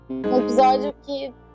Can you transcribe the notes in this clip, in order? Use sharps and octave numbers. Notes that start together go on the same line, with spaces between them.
C3
G#2 G#3